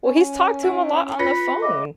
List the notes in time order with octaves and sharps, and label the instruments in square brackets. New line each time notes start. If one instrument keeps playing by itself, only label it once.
[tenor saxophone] C#4
[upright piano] E4
[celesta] F4 C#7 [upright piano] B4 A#6 [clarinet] B5
[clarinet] D#5 [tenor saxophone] E5 [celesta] D6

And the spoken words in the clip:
Well, he's talked to him a lot on the phone.